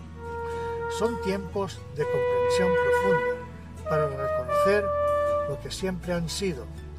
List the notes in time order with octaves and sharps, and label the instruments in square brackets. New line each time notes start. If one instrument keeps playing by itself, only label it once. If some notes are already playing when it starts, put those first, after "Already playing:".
[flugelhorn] A#4
B4
D#5
D#5
D5
D5